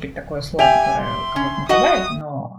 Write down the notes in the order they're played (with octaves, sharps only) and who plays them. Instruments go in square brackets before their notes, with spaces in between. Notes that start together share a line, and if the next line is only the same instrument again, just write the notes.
[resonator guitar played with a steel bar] G4 [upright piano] E5 G5 F7 [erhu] G#5
[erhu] C6
[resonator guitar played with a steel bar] C#4
[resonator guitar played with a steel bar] F#4 D#5 F#5 [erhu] D#6